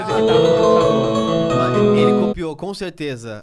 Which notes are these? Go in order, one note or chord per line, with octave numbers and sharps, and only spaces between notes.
A2 A4
A#4
E3
B4
A3
C5
A2 C#5
A2
C#5
E3
B2 D#5
G#3
B3